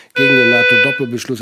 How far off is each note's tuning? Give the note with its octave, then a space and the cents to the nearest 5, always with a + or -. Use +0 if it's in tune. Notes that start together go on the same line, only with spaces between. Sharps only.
B4 +10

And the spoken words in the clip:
gegen den NATO-Doppelbeschluss.